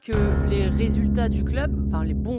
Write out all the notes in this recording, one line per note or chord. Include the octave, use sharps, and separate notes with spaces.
E1 C#2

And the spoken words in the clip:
que les résultats du club, enfin les bons